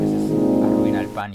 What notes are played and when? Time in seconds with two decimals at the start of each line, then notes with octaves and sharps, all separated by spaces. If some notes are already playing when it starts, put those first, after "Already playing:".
Already playing: G#1 G#2 D#3
0.28 C2 A#2 G#3 C4 D#4